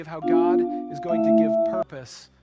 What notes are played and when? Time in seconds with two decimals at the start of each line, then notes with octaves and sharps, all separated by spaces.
0.22 B3 D4 F4 F5
1.09 A3 E4 E5